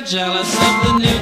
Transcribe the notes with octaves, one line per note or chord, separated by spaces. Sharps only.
F4
A3 C6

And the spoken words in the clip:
jealous of the new